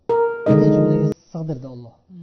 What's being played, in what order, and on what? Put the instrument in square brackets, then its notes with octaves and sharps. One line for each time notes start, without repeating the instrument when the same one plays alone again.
[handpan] A#4
D3 D#3 G#3 D#4 A#4 D#5